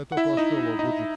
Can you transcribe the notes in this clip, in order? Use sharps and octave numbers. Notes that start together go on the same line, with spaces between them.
F#5
E4 E5
D#4 D#5
D#4 D#5